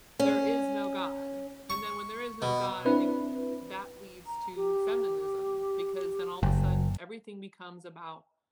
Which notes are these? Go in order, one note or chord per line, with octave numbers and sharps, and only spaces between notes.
C#4
C#6
B2
C4 D4 E4 B4
A#5
G4
F#1